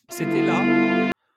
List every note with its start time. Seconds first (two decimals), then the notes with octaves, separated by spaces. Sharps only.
0.14 D3 G3 B3 E4 F4 A4